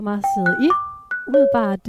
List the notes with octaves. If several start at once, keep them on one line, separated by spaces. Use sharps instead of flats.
G5
F#6
D6
F#6
C#5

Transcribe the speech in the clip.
mig sidder I. Umiddelbart